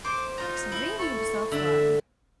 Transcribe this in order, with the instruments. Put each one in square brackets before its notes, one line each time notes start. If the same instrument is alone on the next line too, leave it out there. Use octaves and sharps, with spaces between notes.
[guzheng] C5 [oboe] D6
[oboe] D#4 [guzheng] F4 A#5
[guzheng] E4
[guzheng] A4 [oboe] C#6
[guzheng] D3 [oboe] E5